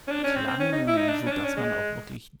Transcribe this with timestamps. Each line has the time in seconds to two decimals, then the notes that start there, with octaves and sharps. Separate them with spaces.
0.08 C#4
0.11 D4
0.24 C#4
0.36 C4
0.48 C4
0.60 C#4
0.72 D#4
0.87 E4
0.96 D#4
1.08 D4
1.26 C#4
1.32 D4
1.44 C#4
1.57 G#3